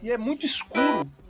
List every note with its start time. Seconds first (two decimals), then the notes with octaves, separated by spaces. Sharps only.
0.75 E4 G4 B4 D#5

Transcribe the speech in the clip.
e é muito escuro,